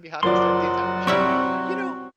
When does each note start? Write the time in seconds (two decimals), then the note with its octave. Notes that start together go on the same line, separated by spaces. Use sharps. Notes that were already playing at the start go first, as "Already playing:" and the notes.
0.23 F#1 F3 F#3 D5 C6 D6
1.07 C3 G3 C4 E4 C#6